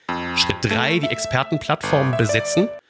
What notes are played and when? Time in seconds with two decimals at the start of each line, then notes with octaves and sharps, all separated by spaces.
0.09 F2
0.71 A3
1.03 E5
1.83 G1
2.13 E5
2.29 D5